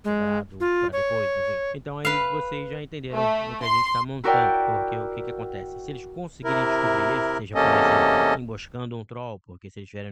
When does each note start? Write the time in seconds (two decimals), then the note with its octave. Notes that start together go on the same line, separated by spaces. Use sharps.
0.04 G#3
0.60 F4
0.93 C#5
2.05 B4 F5
3.13 A3
3.62 C6
4.24 E4 F#4 A#4 D5 G5
6.44 C3 E4 A#4
7.55 E2 C3 A#3 C#4 A4 D#5